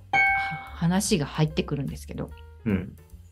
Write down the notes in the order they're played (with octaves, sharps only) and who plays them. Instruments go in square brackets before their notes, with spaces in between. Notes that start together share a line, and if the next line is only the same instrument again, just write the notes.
[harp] G5 C#7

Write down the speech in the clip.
は話が入ってくるんですけど、うん。